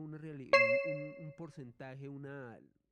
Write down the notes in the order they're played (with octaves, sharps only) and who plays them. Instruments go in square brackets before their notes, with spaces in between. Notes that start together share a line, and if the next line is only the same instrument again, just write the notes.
[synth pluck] C#5 C7 E7